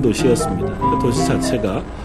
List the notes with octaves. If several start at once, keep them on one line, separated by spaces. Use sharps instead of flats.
D#3 F3
G#1 A#4 E5 G5
G4 C#5 F#5
G#1 C3 A#3 B5
C3 E3 G4 F5
D#5 E5 C6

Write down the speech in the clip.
도시였습니다. 그 도시 자체가